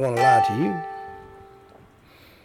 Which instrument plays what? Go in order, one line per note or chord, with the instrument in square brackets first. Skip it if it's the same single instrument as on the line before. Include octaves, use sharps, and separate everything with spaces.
[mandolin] G4 A4 A5